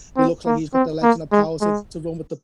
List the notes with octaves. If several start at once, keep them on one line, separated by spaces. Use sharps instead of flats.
C4
A#3
C4
A#3
G#3
G#3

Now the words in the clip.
he looks like he's got the legs and the power to, to run with the